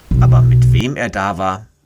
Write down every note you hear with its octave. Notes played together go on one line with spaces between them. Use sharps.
B1